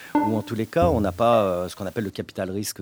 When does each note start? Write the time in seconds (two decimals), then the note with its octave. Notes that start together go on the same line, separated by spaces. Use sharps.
0.15 D4
0.82 F2
1.33 D#5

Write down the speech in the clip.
ou en tous les cas, on n'a pas euh, ce qu'on appelle le capital risque